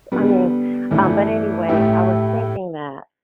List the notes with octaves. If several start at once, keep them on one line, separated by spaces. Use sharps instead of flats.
D3 G3 B3
G2 E3 A3 D4
A2 A3 E4 G4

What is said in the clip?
I mean, um, but anyway, I was thinking that,